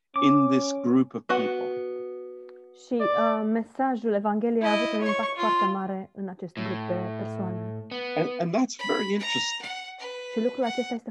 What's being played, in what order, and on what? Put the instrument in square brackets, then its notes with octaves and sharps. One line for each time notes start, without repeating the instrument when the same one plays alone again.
[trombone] C#4 [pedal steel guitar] D6
[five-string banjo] B3 F#4 F#5
[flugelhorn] D5
[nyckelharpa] E4 D#5
C#5 C#6
F4
[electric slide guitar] A2
B3
[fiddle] B5
A#5
F#5
B4
F#5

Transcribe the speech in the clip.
in this group of people. Și uh, mesajul Evangheliei a avut un impact foarte mare în acest grup de persoane. And, and that's very interesting Și lucrul acesta este